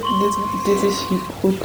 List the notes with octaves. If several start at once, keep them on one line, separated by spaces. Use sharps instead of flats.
C6 C#6 F#7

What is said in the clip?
dit, dit is goed